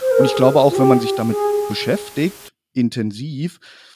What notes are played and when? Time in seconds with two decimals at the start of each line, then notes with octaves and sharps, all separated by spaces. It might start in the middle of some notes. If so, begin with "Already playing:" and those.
0.01 C5
0.11 A#4
0.20 G#4
0.70 F4
0.75 G4
1.30 G#4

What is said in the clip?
Und ich glaube auch, wenn man sich damit beschäftigt, intensiv,